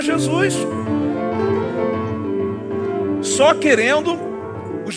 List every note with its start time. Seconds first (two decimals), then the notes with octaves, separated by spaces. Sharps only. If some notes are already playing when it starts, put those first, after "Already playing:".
Already playing: D4
0.09 C3
0.25 C3
0.40 F3
0.55 A3
0.71 A2
0.86 A2 D4
1.01 F3
1.09 F4
1.17 A3
1.32 A2 A4
1.39 G4
1.47 A2 A4
1.56 A#4
1.62 F3
1.78 A3 A4
1.93 A2
2.09 A2
2.24 G3
2.39 A2
2.56 G3
2.70 A2 G4
2.82 F4
2.86 G3
2.94 E4
3.01 A2 D4
3.17 G3 E4
3.32 A2
3.47 G3
3.62 A2
3.78 G3
3.93 A2
4.09 E3 F4
4.20 G4
4.24 A3
4.32 A4
4.40 A2 A#4
4.55 A2 A4
4.70 E3